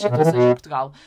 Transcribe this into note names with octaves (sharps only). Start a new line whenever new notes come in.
G#3
B2
D#3
E3
B2